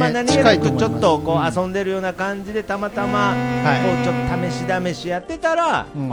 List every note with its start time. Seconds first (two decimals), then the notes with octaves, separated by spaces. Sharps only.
0.28 F#2 D#3 D4 D#4 A4 G5
2.96 C3 B3